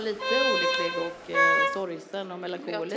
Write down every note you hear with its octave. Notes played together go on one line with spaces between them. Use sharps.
C5
C#5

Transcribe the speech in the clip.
lite olycklig och eh, sorgsen och Jag melankolisk.